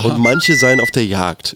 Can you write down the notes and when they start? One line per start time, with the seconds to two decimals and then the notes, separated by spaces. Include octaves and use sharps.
0.24 C7
0.33 F6
0.43 B6